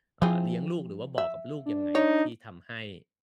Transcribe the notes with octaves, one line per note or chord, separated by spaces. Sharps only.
E3 F3 C4 G#4
E5
D4
D#4 C#5